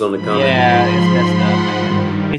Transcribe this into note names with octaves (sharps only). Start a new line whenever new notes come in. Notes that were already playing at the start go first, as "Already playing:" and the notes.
G#2 F3 B5
C6
B5
F#5
G2 D#3 G3